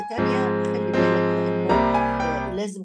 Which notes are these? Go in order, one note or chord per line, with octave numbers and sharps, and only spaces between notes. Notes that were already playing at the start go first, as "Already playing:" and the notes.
Already playing: G#5
G#2 F3 G#3 C4
G#2 F3 G#3 C4
C2 C3 G3 A#3 A#5
G#5
G5